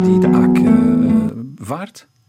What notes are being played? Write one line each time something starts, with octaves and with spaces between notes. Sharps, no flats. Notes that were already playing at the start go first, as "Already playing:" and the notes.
Already playing: F#3
E2
A3
A3